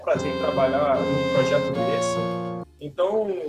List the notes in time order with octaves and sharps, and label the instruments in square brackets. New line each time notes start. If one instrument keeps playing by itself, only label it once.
[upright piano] F2 C#3 G3 [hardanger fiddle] C5
[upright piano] F2 C#3 G3
[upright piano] F2 C#3 G#3 [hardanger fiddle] C5
[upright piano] F2 C#3 G#3
[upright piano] A#2 F3 A#3 F4 [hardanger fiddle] C#5
[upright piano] A#2 F3 A#3 F4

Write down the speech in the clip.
prazer em trabalhar num projeto desse. Então,